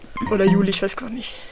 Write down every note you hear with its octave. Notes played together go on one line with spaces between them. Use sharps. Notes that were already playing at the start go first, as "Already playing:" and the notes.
C6
G2 A#5
F3 A#5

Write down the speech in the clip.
oder Juli, ich weiß gar nicht.